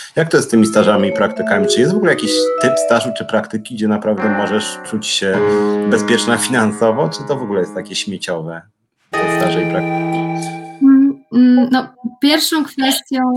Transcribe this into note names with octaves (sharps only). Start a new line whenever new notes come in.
E4
C5
C#5
A3
E5
G#4
F#4
D#4
B4
E6
E5
D5
F#3 C4 D4
G#2 G#3
E3 G#4 A4 D#5 G5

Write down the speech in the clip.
Jak to jest z tymi stażami i praktykami? Czy jest w ogóle jakiś typ stażu czy praktyki, gdzie naprawdę możesz czuć się bezpieczna finansowo, czy to w ogóle jest takie śmieciowe, te staże i praktyki? Mm, no, pierwszą kwestią